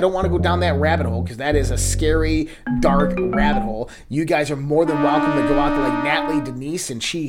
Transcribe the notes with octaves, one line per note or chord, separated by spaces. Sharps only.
E2
F2
F#1
B3
F#3
C5
F#4
G#3
G5
D4 D#4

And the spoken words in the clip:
don't want to go down that rabbit hole because that is a scary, dark rabbit hole. You guys are more than welcome to go out to like Natalie Denise, and she